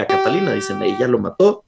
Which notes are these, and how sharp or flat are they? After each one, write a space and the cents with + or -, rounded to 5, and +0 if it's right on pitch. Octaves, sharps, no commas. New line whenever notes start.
G4 -30